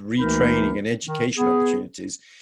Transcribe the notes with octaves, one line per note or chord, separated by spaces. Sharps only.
D2 E3 A#3 D#4 A#4 B5
D#3
B3 G#4